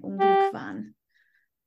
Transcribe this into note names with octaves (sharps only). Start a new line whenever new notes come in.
G4